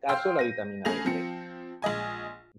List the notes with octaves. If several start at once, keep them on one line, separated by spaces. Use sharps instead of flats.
F5 G5 C6 E6 F6 G6
A#6 D#7
C#3 A3 G#4 G#5 A#6 F7
F3 C4 C#7
A#1 G#3 D#5 G#5